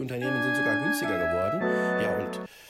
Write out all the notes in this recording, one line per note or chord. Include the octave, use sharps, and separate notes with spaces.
D4 G#5
E5
F#3 A3 B3 F#4 D#5 A5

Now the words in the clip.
Unternehmen sind sogar günstiger geworden. Ja, und